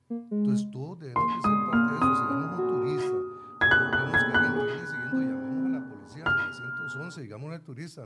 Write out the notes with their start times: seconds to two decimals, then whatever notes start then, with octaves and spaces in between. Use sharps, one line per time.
0.10 A#3
0.31 G#3
1.16 A#3 C6
1.44 G#3 D#6
1.73 A#3 F6
2.01 C4 D#6
2.30 C#4
2.58 F#4
3.61 G#6
3.71 F#6
3.93 F#6
4.14 G#6
4.34 F#6
4.56 G#4
5.12 C4
6.26 F6